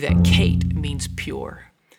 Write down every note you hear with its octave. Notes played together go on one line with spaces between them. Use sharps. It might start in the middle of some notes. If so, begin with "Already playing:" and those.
B1 F2